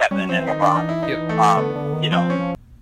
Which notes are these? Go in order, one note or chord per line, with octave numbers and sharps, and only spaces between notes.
G3 C#4
F#3
F3 C4
E3
D#3 D#4
D4
E3 D#4
E4
D#4
A3
D3 B3
D3
D#3
F3 C4
C#4
F3